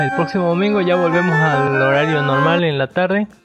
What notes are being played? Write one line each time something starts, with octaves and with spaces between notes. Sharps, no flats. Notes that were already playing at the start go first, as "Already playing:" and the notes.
Already playing: G5
C#4
C#4
C#4
C4
C4 G#5
F#4 A5
A4 A5
C4 G5
D#4 F#5
A4 E5
G5
C4 F#5
C#4 C5